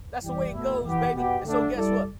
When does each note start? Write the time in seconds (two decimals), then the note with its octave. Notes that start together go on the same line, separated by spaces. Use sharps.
0.21 E3 G3 E4 G4 D5
0.52 B2 A3 E4
0.82 E3 B3 G4
1.13 B2 B3 G4
1.43 D3 A3 D4
1.73 G3 E4 A4 D5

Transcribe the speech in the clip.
That's the way it goes, baby. And so, guess what?